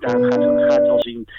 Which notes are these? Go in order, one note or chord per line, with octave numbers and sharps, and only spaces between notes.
B2 B4
D4